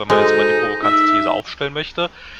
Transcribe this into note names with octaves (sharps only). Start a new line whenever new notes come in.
G#3 D#4 F#4 A4 C5
D#4 E5